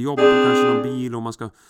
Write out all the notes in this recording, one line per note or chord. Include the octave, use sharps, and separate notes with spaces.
C4 D4 G#4